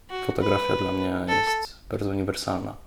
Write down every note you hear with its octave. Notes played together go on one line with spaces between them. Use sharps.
F#4
B4
A4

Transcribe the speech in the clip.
fotografia dla mnie jest bardzo uniwersalna.